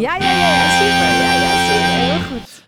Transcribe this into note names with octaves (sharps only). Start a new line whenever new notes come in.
F2 G5